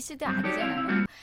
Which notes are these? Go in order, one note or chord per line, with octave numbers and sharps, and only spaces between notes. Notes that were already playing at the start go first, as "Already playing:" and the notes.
G2 F#3 C4
D#4 F#4 G4 A4 C#5 D5
C4 E4 F5
C4 E4
G3 A3 A#3 C4 F4 F#4